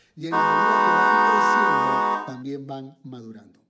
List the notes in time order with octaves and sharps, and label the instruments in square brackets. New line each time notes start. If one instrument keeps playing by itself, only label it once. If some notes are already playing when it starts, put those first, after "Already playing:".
[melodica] G#3 B3 D#4 F#4